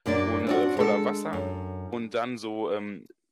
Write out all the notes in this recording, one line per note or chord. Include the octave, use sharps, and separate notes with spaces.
F#2 A#3 D4 D5
C4 D4 F#4
G#3 A4
F#2